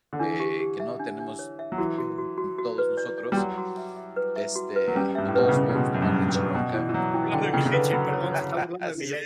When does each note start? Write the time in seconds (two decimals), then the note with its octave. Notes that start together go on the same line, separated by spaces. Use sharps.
0.13 D3
0.19 E3 D4
0.40 G4
0.60 G4
0.80 E5
1.00 D4
1.20 D4
1.39 C#5
1.59 E5
1.72 F#3
1.78 E3 F#4
1.98 F#4
2.18 F#4
2.38 F#4
2.59 F#4
2.78 B4
2.97 D5
3.18 D5
3.32 G3
3.37 F#3 F#4
3.58 F#4
3.77 E5
3.96 E5
4.16 B4
4.36 E5
4.56 F#4
4.76 B4
4.88 F#3
4.96 G3 C#4
5.15 G2 E5
5.28 A2
5.35 B2 B4
5.49 C#3
5.56 C#4
5.69 C#3
5.75 B2 F#4
5.94 F#2 E5
6.02 G2
6.15 C#4
6.28 G2
6.34 B4
6.54 B2 G5
6.74 E3 D5
6.89 E3
6.94 F#3 D5
7.14 E3 G5
7.33 D3 G5
7.53 C#3 G5
7.66 C#3
7.73 D3 B4
7.93 F#3 B5
8.13 C#5
8.33 C#5